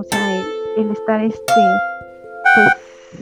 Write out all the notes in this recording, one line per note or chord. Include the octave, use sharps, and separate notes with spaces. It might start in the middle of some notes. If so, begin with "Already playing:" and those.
A4
F5
F#5 G5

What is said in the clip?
O sea, el, estar, este, pues,